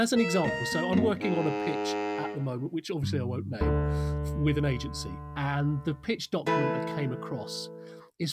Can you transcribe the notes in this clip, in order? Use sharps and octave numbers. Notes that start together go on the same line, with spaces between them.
A#4 E5
C#2 D#5 A#5
B3
F#2 G#3 A3 C4 F#4
G#2
G2
D2 D3
E3 A3 B4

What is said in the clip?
as an example, so I'm working on a pitch at the moment, which obviously I won't name, with an agency. And the pitch document that came across is